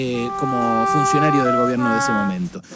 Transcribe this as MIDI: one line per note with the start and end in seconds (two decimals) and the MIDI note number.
0.15 1.42 67
1.45 1.69 76
1.79 2.33 61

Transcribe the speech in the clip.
como funcionario del gobierno de ese momento.